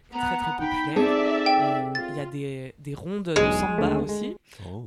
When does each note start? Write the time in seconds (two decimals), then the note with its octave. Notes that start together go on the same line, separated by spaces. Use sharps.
0.13 B3 F#5 A#5
0.60 D#4 G5 B5
0.96 C4 G#4 A4 D5 E5
1.46 G5
1.95 F4 A6
3.36 E1 B1 G#3
3.78 D#2 D3 A3
4.09 G#3